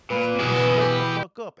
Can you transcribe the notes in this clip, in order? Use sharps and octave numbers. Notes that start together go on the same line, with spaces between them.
A#2 B4
E2 B2 F#3 E4 G#4
G4